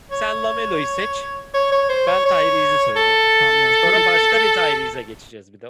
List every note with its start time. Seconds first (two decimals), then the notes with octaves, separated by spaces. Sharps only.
0.11 C#5
1.54 C#5
1.72 C#5
1.89 C5
2.07 C#5
2.25 C#5
2.96 A4